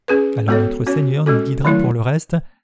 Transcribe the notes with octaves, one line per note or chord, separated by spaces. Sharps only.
C#4 G#4 B4
G#3 B3 F#4 A4 C#5
C#4 F#4 C#5
G#3 C#4 F#4 A4
D#3 F#3 A3 E4